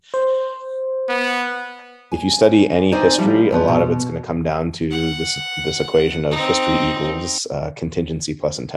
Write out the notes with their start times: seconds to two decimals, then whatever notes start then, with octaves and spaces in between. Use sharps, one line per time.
0.14 C5
1.09 B3
2.12 G#5
2.92 C4 D#4 C5 D5 G#5
3.18 F3 G3 E4
3.51 F2 F3 B3
3.68 B2
4.91 F#5
6.31 C4 D#4